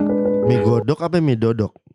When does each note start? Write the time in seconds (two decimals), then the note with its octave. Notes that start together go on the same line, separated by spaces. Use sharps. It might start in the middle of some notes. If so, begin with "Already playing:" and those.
Already playing: G#3 D4
0.09 B4
0.25 B4
0.42 G#4
0.59 G#4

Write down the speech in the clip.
Mie Ya. godok apa mie dodok?